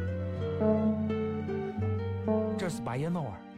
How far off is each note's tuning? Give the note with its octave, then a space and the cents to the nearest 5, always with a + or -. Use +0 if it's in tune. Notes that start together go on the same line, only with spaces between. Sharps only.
A3 -35
A3 -25